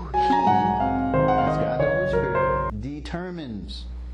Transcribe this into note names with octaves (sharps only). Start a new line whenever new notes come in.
F#3 G#5
A#5
G#5
G#2 F#5
C4 F5
D#3 C5
F#5
F5
D#3 D#5
F#1 C#5
F#3 A#4
C5